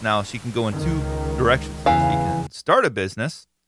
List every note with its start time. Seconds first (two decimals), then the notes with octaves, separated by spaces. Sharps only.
0.74 C#2 D#3
1.86 E2 C#3 E3 F5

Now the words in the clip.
Now, she can go in two directions here. She can start a business